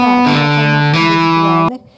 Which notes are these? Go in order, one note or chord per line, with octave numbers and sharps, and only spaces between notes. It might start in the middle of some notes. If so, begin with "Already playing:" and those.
Already playing: B3
D3
E3